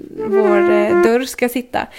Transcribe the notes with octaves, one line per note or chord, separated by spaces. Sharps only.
A4
G4
G4
F4
F4